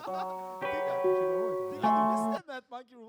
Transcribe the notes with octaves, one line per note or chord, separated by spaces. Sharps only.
F#3
G4 B4 C#5
F#4
A3 E5 G#5 C6 C#6